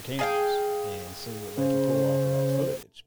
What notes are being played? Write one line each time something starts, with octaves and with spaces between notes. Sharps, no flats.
G#4 F5 G5
C#3 C5